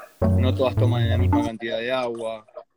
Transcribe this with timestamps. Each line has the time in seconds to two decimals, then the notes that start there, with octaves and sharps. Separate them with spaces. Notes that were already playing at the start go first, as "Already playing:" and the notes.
0.22 F#2 D#3 F#3 A3
0.49 G2
0.77 A2
0.91 A#2
1.05 F#2
1.19 F#2
1.33 D4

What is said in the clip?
no todas toman la misma cantidad de agua,